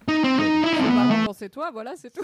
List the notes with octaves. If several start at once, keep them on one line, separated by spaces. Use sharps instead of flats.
D#4
C4
D#4
E4
D#4
C4
B3
A3